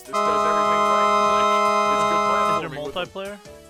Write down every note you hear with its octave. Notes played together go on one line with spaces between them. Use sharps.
G#3 E5 C6 D#6